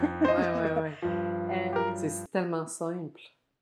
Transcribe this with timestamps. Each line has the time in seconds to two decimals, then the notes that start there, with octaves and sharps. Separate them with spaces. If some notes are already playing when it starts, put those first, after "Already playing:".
Already playing: F2 F3
0.25 C5
0.28 D#5
1.02 G2 F3
1.73 G4
1.76 A#4